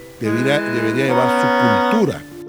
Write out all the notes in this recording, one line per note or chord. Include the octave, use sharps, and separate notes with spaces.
E3 G#3
B3 C#4 A#4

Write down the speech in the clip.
debería, debería llevar su cultura